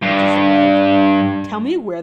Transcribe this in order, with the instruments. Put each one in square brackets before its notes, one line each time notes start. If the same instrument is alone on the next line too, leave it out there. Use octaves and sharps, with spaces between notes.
[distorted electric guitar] G2